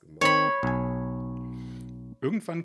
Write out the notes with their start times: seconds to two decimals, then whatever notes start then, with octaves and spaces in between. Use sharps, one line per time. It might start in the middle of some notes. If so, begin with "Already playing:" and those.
0.21 D#3 C4 C#5 B5
0.63 B1 G#5